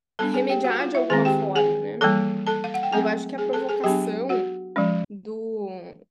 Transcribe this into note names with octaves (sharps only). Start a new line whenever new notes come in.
G3 B3 D4 A4 A5
G#4 G#5
G4 G5
F#4 F#5
F4 F5
E4 E5
D#3 G#3 C4 G#4 G#5
G4 G5
G#4 G#5
E3 G3 A#3 A4 A5
A4 A5
F5
F#5
G5
F#3 A3 C4 G#4 G#5
G#4 G#5
A4 A5
G#4 G#5
F#3 B3 D4 G4 G5
F#4 F#5
F3 G#3 C#4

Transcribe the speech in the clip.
remediar de alguma forma, né? E eu acho que a provocação do,